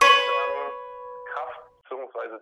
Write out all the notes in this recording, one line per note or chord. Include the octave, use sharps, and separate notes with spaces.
B4 C#5